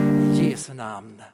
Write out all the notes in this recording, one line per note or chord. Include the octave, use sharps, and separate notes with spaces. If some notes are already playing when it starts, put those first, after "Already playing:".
Already playing: D3 G3 A#3 D4